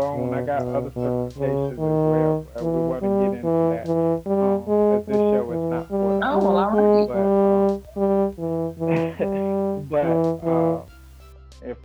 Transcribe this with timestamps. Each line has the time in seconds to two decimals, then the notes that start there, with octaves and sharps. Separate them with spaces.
0.14 B2
0.55 B2
0.96 B2
1.37 C#3
1.79 D#3
2.61 E3
3.02 G3
3.43 E3
3.85 E3
4.26 G3
4.67 G#3
5.08 G#3
5.49 E3
5.91 G3
6.32 G3
6.73 G#3
7.14 G3
7.96 G3
8.38 E3
8.79 E3
9.20 G3
10.03 E3
10.44 E3